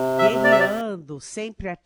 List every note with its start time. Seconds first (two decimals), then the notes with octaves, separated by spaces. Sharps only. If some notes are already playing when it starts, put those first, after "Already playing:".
Already playing: C3
0.19 E5
0.32 C3
0.44 D5
0.52 E5
0.60 D5